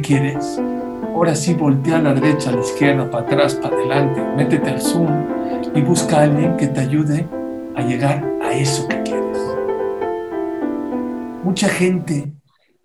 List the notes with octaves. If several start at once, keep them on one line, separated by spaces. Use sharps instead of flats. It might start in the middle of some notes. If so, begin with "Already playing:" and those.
Already playing: G4
F4 A4
D4 F4
B3
B3
A3
B3
E4
B3 D4
A4 C5
G4 B4
F4 A4
E4 G4
G4 B4
F4 A4
A3 C4
B3
A3 C4
B3 D4
D4 F4
C4 E4
B3
B3
A3 C4
D4
C4
B3
A3 C4
C4 E4
D4 F4
E4 G4
F4 A4
F4 A4
A3 C4
G4 B4
G4 B4
C5
G4 B4
A4
G4 B4
F4 A4
E4 G4
B3 D4
B3